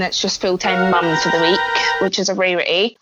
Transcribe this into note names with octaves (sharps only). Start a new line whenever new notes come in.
F#4 A#4 F5
A#4 B4 G5 A#5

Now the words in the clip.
It's just full time mum for the week, which is a rarity.